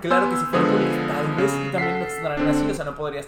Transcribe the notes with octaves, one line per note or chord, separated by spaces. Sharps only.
B3 G#5 C6 E6 G6
D3 F3 G#3 B3 G#4 B4
C#3
A4 F#5 B6 C7
D3 C4 D4